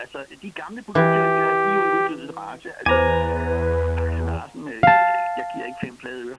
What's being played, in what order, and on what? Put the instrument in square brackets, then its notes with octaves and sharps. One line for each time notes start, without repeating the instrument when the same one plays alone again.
[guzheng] E3 [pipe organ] G4
[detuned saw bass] E2 [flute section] B4 [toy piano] C5 B5 D6 [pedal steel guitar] G#5 A#5
[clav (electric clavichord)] F5 A5